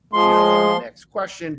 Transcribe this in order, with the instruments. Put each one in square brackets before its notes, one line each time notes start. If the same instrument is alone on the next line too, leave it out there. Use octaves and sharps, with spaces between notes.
[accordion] F3 C6 [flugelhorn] G#3